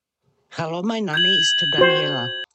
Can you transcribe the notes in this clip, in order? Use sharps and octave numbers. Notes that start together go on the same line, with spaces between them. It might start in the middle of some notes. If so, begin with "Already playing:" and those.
G6 G#6 F#7
F#4 C5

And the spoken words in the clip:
Hallo, mein Name ist Daniela.